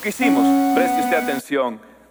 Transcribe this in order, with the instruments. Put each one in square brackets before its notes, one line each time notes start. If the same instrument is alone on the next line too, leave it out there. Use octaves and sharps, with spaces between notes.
[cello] C#4 [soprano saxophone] F#5
[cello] B3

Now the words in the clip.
que hicimos. Preste usted atención